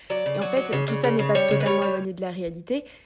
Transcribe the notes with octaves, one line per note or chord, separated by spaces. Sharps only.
F#3 D5
C#3
F#3
F#3
C#3
C#3
C#3
C#3
G3 C#5
C#3
B4
G3 C#5
G3